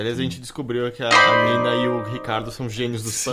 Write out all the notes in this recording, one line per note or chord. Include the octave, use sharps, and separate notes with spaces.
D#4 C5 D5 B5